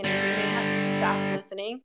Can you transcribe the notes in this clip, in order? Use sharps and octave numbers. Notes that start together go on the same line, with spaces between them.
D3 G3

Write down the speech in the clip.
and we may have some staff listening,